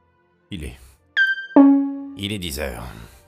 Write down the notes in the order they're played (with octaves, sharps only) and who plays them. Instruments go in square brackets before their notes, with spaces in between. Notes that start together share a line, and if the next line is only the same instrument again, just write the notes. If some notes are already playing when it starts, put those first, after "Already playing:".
[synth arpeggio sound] G6
C#4